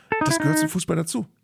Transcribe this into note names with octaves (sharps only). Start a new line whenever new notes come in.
A4
D#4
E4
D#4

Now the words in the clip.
das gehört zum Fußball dazu.